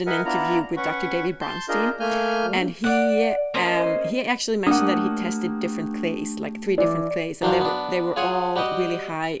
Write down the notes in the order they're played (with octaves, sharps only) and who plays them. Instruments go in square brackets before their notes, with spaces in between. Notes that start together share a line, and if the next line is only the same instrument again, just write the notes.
[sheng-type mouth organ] A#4 B4 D#5 E5 F#5 G#5
B3 D4 E4 F4 A#5
C#4 B4 F#5 C#6
A5 C6 G6
D4 F4 G#4 A#4 D#5 G6
A3 A#3 G#5 F6 G6
[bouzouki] D5 F#5
A#3 C#4 C5 D#5
[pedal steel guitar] A3 G4 D#6 [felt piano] A#3 F#5 [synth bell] D4
[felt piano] E3 [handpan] D5
[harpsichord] F#2 F#3 D4 C5 F5
B3 D4
F4 G#4 C#5 F#5 G#5
G3 F#4 G4 D#5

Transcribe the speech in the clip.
an interview with Dr. David Brownstein, yeah. and he um, he actually mentioned that he tested different clays, like three different clays, and they were they were all really high